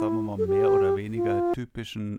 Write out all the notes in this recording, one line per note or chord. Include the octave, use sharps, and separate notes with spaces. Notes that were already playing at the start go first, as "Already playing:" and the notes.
Already playing: E4
A4
G4
F4